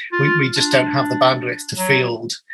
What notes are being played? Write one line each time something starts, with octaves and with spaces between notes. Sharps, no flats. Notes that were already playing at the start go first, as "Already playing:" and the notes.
F4
D4
F#3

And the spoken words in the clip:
we, we just don't have the bandwidth to field